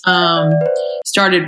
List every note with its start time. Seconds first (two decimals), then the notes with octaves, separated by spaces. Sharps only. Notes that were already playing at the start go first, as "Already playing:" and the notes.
0.07 F#5
0.21 E5
0.36 D5
0.51 D5
0.61 B4
0.66 C5